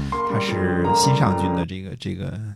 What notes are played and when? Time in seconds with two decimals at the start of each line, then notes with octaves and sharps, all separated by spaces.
0.12 A#3 C6
0.30 G3
0.49 F2
0.67 C#3
0.85 A#3 A#5
1.03 G3
1.21 F2
1.40 C#3